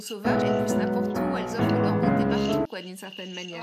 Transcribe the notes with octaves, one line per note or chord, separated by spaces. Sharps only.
B1 A2 G#3 B3 E4
G#2 F#3 B3
B1 B2 F#3
A1 G#2 E3 B3
C#2 C#3 G#3
D3 A3 E4